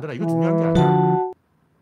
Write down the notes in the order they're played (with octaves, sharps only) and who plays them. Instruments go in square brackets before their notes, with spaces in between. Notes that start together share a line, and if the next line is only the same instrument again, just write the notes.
[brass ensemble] E3
[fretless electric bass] D3 F3 [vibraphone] F#4 F#5 A5